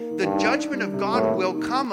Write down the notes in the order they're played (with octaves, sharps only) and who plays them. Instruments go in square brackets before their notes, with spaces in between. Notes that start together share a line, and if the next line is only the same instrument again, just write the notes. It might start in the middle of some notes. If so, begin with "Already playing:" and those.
Already playing: [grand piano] A#3 D#4
D#3
[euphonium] G2
[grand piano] D#4
D4
G3
C3
[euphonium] A2 [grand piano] A#3
[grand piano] D#3
D#4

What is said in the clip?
The judgment of God will come